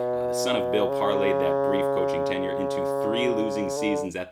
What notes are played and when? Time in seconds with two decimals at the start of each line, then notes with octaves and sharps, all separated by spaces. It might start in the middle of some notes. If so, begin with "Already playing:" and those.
Already playing: B2
0.89 C#3
2.34 C#3
3.77 D3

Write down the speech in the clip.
Uh, the son of Bill parlayed that brief coaching tenure into three losing seasons at